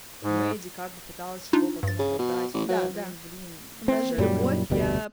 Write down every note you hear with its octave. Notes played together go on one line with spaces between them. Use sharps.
G#2
D4 D#4 F4
G2 A6
C#3
B2
A1
F#3
C4
F#2 A#2 F#3 G3
F1 D2 B2 G3